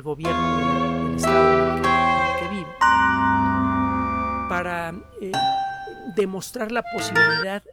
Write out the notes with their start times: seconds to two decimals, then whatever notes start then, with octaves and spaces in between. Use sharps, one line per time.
0.25 E2 F4 C#5
1.23 G4 B4 E5
1.84 C5 C#5 G5
2.81 D2 G2 C4 A#5 C6 D6 F#6
5.34 G5
6.84 F5
6.98 A2
7.15 A#4 A6
7.29 G6